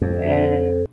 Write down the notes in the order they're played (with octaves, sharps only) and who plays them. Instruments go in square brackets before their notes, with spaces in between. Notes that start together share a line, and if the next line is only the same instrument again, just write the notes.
[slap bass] F2